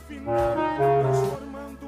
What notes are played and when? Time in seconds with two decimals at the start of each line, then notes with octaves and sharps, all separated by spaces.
0.25 A#2
0.56 D#4
0.77 C#3
1.02 C3